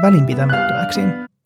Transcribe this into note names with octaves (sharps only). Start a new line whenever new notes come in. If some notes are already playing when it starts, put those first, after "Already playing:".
Already playing: E5 E6
G3
B3
F#6
G3 F5 F6
D4
B3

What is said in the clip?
välinpitämättömäksi.